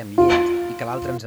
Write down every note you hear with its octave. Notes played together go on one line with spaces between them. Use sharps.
F4